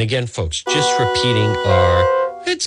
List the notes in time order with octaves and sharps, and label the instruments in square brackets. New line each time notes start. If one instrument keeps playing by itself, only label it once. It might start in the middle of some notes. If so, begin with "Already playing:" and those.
[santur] B3 F#4 G4 [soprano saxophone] B4
[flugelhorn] C5 [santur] C#5 F5